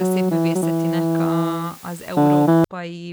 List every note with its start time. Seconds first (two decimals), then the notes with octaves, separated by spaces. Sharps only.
0.01 F#3
0.31 E3
0.55 F#3
0.63 E3
2.17 D3
2.47 E3